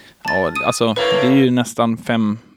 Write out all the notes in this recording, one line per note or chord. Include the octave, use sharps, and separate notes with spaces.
A5 A6
D#6 D#7
A2 A#3 B4